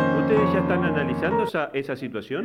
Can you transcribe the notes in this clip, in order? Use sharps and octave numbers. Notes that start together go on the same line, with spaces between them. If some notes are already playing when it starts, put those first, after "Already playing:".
Already playing: F2 D#3 A#3 C#4 C5 C6
F2 C#5 C#6
D#3 A#3 C#4
A#4 A#5